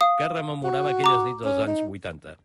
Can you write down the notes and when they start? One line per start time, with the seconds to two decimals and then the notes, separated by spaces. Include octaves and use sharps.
0.01 F5 D#6
0.64 F#4
1.04 A#5 D6
1.45 C#4
1.67 D#4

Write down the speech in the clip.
que rememorava aquelles nits dels anys 80.